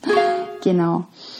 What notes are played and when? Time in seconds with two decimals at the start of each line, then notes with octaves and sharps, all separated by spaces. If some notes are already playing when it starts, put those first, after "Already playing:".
0.09 G#4
0.13 F#4
0.17 F5